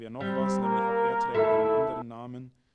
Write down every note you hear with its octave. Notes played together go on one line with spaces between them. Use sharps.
G3 C4
A#3 A#4
D#2 A3 E4 A4 E5